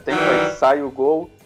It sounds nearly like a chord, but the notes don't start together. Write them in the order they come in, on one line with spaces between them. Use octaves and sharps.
D#3 F#3 E3 G3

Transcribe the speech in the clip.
tempo. Aí sai o gol,